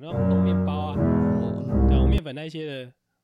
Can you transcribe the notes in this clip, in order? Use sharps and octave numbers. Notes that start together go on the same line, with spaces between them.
F#2 A#2
E2 G#2 B2
C2 G#2